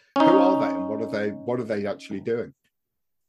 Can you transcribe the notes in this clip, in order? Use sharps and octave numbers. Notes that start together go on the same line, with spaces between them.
C#4 D#4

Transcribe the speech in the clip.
who are they and what are they what are they actually doing?